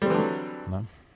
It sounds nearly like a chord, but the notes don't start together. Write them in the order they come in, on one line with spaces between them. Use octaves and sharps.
G3 C4 E3 D3 F#3